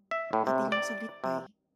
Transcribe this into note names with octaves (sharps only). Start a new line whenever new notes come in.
E5
A2
C3
D5
C3